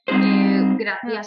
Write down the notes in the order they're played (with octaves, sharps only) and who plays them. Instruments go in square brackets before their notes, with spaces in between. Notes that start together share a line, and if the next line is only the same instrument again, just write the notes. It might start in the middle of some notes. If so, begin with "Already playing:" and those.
[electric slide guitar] G3 C4 D#4 G#4 C5